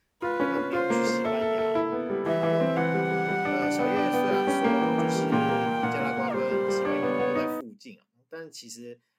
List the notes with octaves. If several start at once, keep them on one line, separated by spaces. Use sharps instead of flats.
F4 B4
C#4
C#4
F4 C5
A#3
A#3
A4 E5
A4
A4
E4
B3
G3
E3 E5
E3
C4
E3 F#5
G3
G3
G3
D4
D4
B3 G5
D4
B3
G3
C#4
A#3
E3
E3
G3
A#2 G5
A#3
A#2
A#2 F#5
A#2
A#3
G3 C5
G3
G3
D4 C#5
B3
B3
D#4